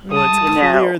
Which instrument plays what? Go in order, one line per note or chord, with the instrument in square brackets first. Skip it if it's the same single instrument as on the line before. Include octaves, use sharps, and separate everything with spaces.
[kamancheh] A5 D#6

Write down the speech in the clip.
Well, it's clear know.